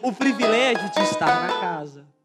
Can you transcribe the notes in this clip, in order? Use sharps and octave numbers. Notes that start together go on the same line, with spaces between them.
C#4
D#3 G#4 E5
G#5
D#4 B4
B3 F#5
A4 B4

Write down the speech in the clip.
o privilégio de estar na casa,